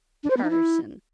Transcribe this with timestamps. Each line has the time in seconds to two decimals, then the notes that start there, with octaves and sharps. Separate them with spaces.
0.23 D4
0.30 C5
0.37 B3
0.44 D#4
0.50 E4